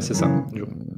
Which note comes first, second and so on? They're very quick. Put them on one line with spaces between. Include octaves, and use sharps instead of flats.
F#2 E3 C#3